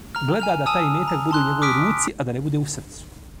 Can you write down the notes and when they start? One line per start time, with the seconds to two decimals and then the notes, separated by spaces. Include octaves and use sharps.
0.15 A#5 F6
0.40 G#5 F6 F7
0.66 G#5 A5 D#6 E6
1.08 A#5
1.31 A5 C6 F#6
1.62 D6 D#6 F6 B6 D7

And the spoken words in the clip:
gleda da taj metak bude u njegovoj ruci, a da ne bude u srcu.